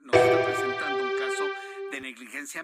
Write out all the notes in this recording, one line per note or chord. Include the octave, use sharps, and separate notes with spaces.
E4 F#4 G4 B4 D#5 F#5 C#6